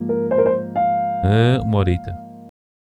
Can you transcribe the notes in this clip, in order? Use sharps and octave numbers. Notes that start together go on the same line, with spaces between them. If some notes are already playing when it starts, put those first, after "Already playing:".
Already playing: G#2 F3 A#3
A#4
C5
A#4
C5
F5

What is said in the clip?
Ah, uma horita.